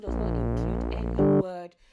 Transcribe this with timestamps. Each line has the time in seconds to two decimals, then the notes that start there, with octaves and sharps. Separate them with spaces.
0.07 A#1
1.19 D3 G3